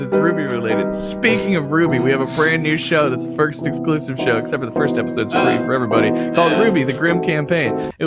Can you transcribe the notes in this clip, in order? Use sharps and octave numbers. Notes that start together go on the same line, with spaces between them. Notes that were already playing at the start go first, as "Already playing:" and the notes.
Already playing: G3 B4
G3 D#4 G4 B4
G3 D#4 G4 B4
G3 D#4 G4 B4
C3 E3 B3
C3 E3 B3
C3 E3 B3
C3 E3 B3
E3 B3 D#4 F#4 C5
E3 B3 D#4 F#4 C5
E3 B3 D#4 F#4 C5
E3 B3 D#4 F#4 C5
D#3 A3 C4 F#4
D#3 A3 C4 F#4
D#3 A3 C4 F#4